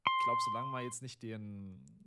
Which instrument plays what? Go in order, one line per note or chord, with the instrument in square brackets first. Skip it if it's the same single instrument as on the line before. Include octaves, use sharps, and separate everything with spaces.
[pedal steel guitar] C6